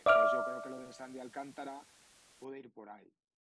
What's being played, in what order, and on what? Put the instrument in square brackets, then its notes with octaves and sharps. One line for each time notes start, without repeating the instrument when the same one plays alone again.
[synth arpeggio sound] D5 E5 D6 F6